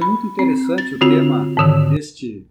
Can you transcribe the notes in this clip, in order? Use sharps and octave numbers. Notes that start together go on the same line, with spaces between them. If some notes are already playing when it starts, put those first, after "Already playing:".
B5
C4
A6
D3 C4 F4 F#4
G#2 D3 D#3